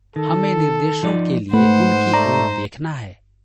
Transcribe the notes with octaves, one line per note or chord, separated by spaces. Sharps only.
D#3 A4
F3 D#4 D5
G#2 A3 B4 C5 F#5
A3 D5 A#5